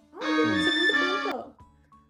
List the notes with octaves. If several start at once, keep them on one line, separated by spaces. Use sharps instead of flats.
D#4 C#5
A6
C#4 D5